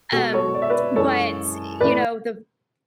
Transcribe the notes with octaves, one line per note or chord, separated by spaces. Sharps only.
B2 G#3 F#4 A4
A4 C#5
D5
E5
B4 D5
F#2 E3 G#3 A4 C#5
A2 E3 A3 B4 D5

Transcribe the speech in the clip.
Um, but you know the